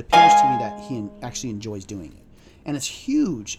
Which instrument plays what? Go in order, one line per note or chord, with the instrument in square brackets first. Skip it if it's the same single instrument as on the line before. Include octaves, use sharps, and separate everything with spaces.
[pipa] G#3 F5 G#5